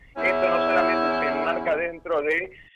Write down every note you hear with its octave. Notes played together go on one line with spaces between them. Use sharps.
E2 C#4 E4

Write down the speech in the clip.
esto no solamente se enmarca dentro de